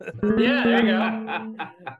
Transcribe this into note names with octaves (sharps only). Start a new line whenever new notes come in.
G#3
A3
A#3
B3
A#3
A3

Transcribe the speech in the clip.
Yeah, there you go.